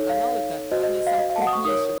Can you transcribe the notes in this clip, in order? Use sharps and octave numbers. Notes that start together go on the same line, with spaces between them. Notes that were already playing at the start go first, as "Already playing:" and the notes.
Already playing: D#4 A4 C#5
F5
F#4 C5 D#5
D#5
F5
D#5
F5
A5
F#5
D#6
C#6
D#4 A#4 C#5 D#6